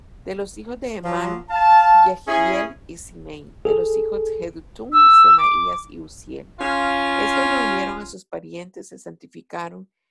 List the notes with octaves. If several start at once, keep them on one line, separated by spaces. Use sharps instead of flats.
F3 F#3
F5 A5
C#4 E4 G#4
G#4 A4
E6
D6
C#4 F4